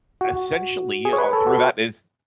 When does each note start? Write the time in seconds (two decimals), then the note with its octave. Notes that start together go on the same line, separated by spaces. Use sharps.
0.21 F#4
1.05 G#4
1.13 C#5
1.18 B4
1.33 A4
1.47 F#4